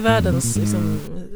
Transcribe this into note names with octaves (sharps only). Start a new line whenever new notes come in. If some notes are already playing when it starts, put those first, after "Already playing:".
A2
F2
C3
A#2
G#2